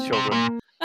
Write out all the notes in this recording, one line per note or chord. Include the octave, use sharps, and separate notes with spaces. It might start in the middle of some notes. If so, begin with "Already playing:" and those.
Already playing: C4
C3
A#2 A#3